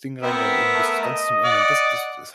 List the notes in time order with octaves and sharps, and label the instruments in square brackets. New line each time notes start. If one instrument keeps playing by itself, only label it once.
[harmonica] B3 A#4 E5 [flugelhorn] C4
[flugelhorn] A3
D#5
[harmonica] D5 F#5